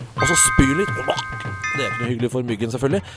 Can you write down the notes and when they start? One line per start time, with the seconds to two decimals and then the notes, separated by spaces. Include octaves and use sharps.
0.18 C6 D#6 G6 C7 C#7
1.64 D#6 A6 C7 D#7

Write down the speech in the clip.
og så spyr den litt. Det er ikke noe hyggelig for myggen, selvfølgelig.